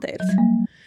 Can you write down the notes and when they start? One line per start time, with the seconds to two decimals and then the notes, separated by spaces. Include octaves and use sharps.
0.20 F#3
0.29 G3
0.38 A#3